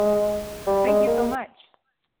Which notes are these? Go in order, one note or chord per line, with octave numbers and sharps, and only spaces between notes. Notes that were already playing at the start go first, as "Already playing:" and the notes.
Already playing: G#3
G3
G#3
A#3